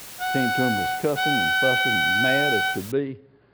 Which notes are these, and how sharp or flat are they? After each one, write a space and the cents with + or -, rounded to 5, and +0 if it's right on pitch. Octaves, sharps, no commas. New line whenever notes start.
F#5 +10
F#5 +40